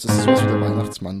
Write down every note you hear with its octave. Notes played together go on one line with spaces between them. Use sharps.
G#2
G#3
C4
G#2